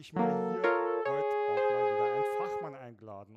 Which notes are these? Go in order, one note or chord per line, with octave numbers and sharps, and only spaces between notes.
F#3 A#3 A4
F4 A#4 C#5
G#4 C#5
C5